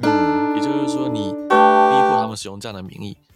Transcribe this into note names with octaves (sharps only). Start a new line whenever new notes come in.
D4 D#4 A4 A5
A3 G4 B4 G5 A5 C#6